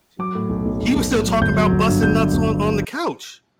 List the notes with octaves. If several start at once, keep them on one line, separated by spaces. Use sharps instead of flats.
F#3 D6
A2
B1
B1
B1
B1
A2
F#3
G1 G6
F#3
G1
G2
G1 G6
F#3
G1
F#3